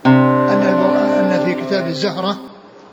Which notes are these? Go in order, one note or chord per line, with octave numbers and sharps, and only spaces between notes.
C3 C4 D4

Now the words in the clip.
أن أن في كتاب الزهرة